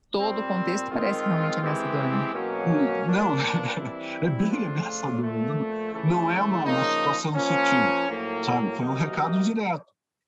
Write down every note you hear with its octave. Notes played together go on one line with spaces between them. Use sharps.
A#2 G3 C4
D#3 G#3 C4 F4
E3 G#3 C4 E4 G4
B2 F#3 A#3 C#4
A#2 F3 A#3 D4
E3 G3 C4 E4
C#3 F3 A3 D4 F4
A#2 F3 A3
C#3 E3 A3
C#3 F3 A#3 D#4
F3 A#3 C#4
A2 F#3 A#3
C3 D#3 F#3 A#3 D#4